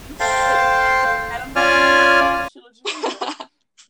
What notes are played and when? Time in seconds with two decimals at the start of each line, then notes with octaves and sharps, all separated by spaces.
0.20 A4 C5 F5 G5 A5
1.56 C#4 F4 D5 G#5 F6